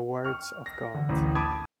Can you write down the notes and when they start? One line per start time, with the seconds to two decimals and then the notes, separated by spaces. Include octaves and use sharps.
0.24 G5 C#6 F6
0.66 A#6
0.94 D3
1.09 A1 D2 A2
1.35 A5 B5 D6 D#6 G#6